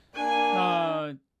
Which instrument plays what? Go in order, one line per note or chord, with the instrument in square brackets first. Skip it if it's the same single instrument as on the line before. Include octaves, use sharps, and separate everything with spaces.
[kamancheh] A#3 D4 [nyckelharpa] G#5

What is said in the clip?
那